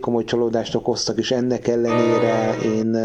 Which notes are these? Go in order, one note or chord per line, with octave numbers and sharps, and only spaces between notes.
B2 D#4 B4 D5 D#5 A5